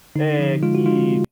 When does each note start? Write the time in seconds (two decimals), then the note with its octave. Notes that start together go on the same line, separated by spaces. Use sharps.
0.16 D3 D#4
0.39 F3
0.63 G#3 F4
0.75 F#4
0.86 G#3 F4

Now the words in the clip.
é, que